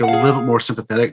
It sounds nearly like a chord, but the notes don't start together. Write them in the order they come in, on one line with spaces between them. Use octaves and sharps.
F#5 F5 G#4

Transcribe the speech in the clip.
a little bit more sympathetic